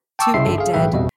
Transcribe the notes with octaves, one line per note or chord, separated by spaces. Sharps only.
G5 A5 C#6 D6 E6
C2 C#3 E4 E5 C6 C7
G1 G2 A4
G#4 F5
B1 A2 E3 B4 E5 G5
A1 F2 B2 G3 D#5